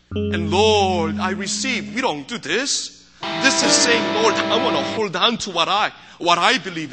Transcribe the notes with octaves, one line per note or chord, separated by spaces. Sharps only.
F#2 G#3
G#2 G3 E4
C#4 D4 A#4